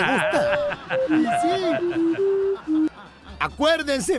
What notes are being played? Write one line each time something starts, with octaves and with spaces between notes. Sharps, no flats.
D#5
D5
C5
D#4
F5
E5
F4
E4
G4
D#4